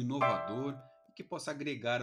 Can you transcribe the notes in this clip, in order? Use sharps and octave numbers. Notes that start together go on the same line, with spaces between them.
D5 E5 G5 C6 D6